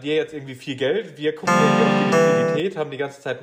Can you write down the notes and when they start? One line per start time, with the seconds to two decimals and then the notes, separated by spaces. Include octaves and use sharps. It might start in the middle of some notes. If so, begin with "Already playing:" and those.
1.47 D3 F3 G3 A#3
2.12 E3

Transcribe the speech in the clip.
Dir jetzt irgendwie viel Geld, wir gucken irgendwie auf die Liquidität, haben die ganze Zeit